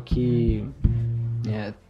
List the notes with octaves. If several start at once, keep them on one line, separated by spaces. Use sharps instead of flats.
D#3
D3
A#2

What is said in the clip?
que é,